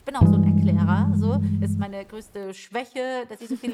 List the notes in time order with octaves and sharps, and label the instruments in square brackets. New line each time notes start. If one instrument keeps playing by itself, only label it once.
[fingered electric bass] G2 E3 G3 G#3